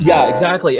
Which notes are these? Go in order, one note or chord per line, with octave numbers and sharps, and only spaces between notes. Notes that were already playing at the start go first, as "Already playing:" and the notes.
B2 D#3 F3 G#3 D4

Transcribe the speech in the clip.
Yeah, exactly.